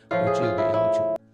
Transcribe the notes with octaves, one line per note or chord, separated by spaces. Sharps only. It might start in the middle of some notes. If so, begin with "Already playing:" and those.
A2 F3 F4
G#4
F4
E4
E4